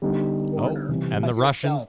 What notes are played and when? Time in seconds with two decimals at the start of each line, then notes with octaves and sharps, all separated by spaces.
0.02 D3 G3 B3 D#4
0.89 C3 E3 G3